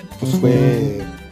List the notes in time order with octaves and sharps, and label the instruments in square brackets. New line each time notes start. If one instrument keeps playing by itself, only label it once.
[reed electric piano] C3
F#3
C3
C#3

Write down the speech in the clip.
pues fue